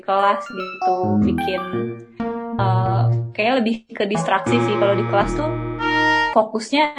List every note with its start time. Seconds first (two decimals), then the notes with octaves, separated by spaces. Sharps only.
0.19 D5
0.46 F6
0.60 E6
0.82 F#4
1.03 G#2
1.22 E2
1.38 G5
1.58 D6
1.73 A#2
2.20 A#3
2.59 A#2
2.86 A#2
4.15 E3 C#5 C6
4.46 A#2
5.20 D#1 D#4
5.80 D#4 A#4 A5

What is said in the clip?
kelas gitu. Bikin uh, kayak lebih ke distraksi sih. Kalau di kelas tuh fokusnya